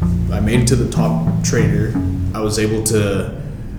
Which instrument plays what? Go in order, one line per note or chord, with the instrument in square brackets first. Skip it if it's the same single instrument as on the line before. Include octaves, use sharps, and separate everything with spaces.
[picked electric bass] A#1 F2 F3
C2 B2 G3 A3
E3 A#3
A2 E3 F#3 G3
A1 C#3 E3
F1 F#2 C#4